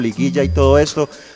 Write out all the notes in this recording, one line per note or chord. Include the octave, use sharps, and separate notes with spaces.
F3
E2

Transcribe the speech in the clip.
liguilla y todo esto?